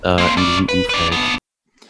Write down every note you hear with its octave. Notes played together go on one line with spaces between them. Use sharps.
A#3 C4
C#4 D5
B4
B4 D5
B3 D4